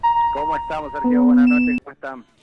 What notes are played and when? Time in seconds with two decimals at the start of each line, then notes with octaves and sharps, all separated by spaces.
0.03 A#5
1.04 B3
1.47 E7